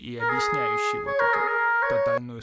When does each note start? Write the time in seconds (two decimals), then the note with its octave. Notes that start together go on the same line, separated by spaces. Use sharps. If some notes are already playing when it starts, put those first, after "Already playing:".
0.20 A#4
0.30 G#4
1.07 C#5
1.20 A#4
1.34 G#4
1.48 A#4
1.83 C#5